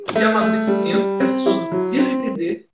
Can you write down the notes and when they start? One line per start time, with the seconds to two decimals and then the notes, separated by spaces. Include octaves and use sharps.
0.16 A3
0.41 A3
0.67 G3
0.93 G3
1.20 C4
1.46 E4
1.72 F#3
1.99 C4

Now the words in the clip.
de amadurecimento que as pessoas precisam entender.